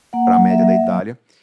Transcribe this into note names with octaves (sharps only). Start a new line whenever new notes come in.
A#3 F#5
F#3
E5
F#3